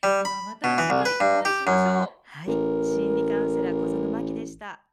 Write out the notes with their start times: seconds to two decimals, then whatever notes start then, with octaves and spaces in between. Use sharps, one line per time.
0.03 G3
0.25 B5
0.64 B2
0.78 E3
0.90 C2
1.05 B4
1.20 G2
1.45 G4
1.67 F#2
2.47 A1 A#4